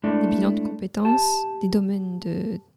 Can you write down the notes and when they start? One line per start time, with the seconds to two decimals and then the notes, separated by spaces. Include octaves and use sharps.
0.04 G#3 A3 D4 E4 D5
1.05 G4 A5